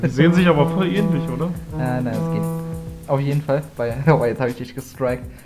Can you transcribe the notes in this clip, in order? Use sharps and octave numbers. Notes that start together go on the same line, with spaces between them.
E3
E3
E3
D#3
E3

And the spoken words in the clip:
Die sehen sich aber voll ähnlich, oder? Ah, nein, es geht. Auf jeden Fall. Bei, oh, jetzt habe ich dich gestrikt.